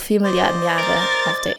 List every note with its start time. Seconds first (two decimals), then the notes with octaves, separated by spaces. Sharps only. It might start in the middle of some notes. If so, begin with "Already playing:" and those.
0.24 C5 D5 D#5
0.79 A#4 A6